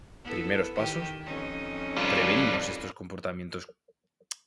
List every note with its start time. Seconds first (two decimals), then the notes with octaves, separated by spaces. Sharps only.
0.24 B3 E4 A4
0.74 D#3 G4
1.25 F2 C#4 D#4
1.96 G3 F4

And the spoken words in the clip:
primeros pasos, prevenimos estos comportamientos